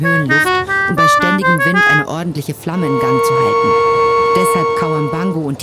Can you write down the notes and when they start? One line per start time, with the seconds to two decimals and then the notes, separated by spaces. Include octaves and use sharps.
0.05 C#5
0.30 D#4
0.45 F#4
0.68 G4
0.98 D5
1.20 D4
1.43 C5
1.59 C#5
1.75 G#4
2.80 A#4 C#6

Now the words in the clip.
Höhenluft und bei ständigem Wind eine ordentliche Flamme in Gang zu halten. Deshalb kauern Bango und